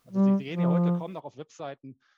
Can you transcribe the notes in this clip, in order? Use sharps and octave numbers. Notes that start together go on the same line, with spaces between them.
G3
F3